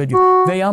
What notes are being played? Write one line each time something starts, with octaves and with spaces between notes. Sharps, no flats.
F#4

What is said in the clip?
ediyor. Veya